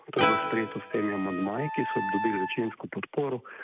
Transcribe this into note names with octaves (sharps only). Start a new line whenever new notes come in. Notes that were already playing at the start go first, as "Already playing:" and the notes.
E4 B4 G5
D#5
A5